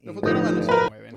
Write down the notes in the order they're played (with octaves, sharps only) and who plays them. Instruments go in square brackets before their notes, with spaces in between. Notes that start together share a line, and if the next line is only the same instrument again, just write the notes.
[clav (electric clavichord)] G1 D#4 [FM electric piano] A2 F3
[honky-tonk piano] A#4 B4